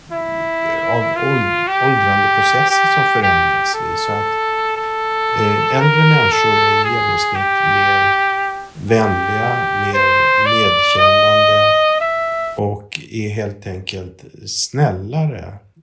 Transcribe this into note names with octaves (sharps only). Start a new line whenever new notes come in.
E4
F4
G4
G4
G4
A4
A4
A#4
A4
G#4
G4
G4
C5
D5
D#5
E5